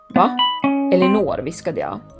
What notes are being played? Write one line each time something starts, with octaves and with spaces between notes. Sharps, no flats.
B3
B5
C#4
C4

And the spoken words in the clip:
Va? Elinor, viskade jag,